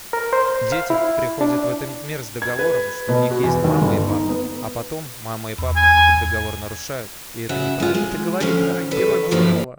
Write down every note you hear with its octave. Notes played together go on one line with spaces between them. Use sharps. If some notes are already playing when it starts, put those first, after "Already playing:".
A#4
C5
F5
E4
D4
G#6
B4
B2
F#4
E2
D#2
G1
D#4
B3
E2
G#5
C#3 F#4 E5
G#3 F4
G#3
D2 A2 F3 C#4 F5
A4 B4 C#5
G2 B2 F3 G3 A#3 E4